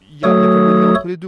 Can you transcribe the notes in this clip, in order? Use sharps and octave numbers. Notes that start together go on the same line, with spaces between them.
F#3 A3 F#4 A4 C#5 D#6